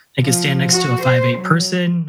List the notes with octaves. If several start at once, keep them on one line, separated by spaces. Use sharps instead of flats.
F3
F#4
C5
F#3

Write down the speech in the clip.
I could stand next to a five eight person.